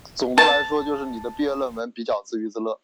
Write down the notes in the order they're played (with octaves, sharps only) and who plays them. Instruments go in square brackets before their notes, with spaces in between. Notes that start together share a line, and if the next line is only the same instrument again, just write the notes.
[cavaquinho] A5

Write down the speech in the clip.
总的来说，就是你的毕业论文比较自娱自乐。